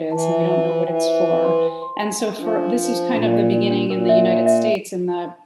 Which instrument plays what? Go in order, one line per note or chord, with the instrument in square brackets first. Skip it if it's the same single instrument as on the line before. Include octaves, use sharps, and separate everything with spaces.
[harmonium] E3 [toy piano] A5
[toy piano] E5
E5
F4
[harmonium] E3 [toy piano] G5
[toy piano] C5
C5
C6
G5
C6
G5
G5
[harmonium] F3 [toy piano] D4
[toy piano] D4
D4
D4
[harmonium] A#2 [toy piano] D4
[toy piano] D5
D5
D4
[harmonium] A#2 [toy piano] A#4
[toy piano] E5
E5
E5